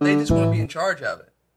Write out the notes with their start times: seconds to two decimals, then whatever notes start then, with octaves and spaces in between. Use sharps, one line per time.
0.01 D3
0.29 A2 E3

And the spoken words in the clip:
They just want to be in charge of it.